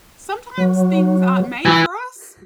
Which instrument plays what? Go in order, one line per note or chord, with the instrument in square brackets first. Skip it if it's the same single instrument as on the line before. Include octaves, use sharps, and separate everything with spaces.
[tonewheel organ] F#3
[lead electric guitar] E3